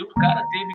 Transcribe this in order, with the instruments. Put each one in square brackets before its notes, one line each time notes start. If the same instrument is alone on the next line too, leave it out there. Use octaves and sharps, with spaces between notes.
[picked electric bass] D#3 G3 A#3 [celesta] A#5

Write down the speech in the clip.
o cara teve